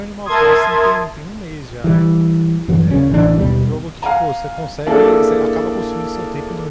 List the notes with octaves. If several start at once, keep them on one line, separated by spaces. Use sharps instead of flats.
A#4 E5 A5 C6 D#6 G#6
E3 G3
G2 E3 F#3
D#2 C#3 C#4
A1 E3 D4
D#2 B2 G3
F5 F#5 G#5 A#5
A#3 D4 E4 G#4 A4